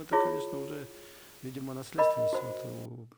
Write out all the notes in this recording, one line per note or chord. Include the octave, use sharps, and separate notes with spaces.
E4 F4 G#4 C#5
A#4 D#5 B5
F#4 C5